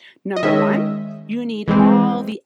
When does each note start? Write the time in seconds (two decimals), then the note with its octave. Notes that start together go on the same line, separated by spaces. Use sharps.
0.36 D#5
0.43 D#3 G#3 C#4 E5
1.68 E3 G#3 C4